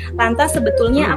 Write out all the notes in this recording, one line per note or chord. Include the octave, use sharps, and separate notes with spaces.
F4
F#4
A#4
C#5
D#5
C#5
C5
A#4